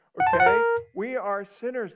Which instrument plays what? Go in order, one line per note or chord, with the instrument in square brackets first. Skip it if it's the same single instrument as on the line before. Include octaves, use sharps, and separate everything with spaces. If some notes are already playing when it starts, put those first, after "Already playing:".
[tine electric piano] F#5
A5
C5
F#5
A#4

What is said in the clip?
okay? We are sinners.